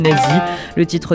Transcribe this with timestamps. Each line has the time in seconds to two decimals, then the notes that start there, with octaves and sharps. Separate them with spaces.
0.05 D#4
0.11 G3
0.17 C4
0.24 D4
0.30 F3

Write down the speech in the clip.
nazis. Le titre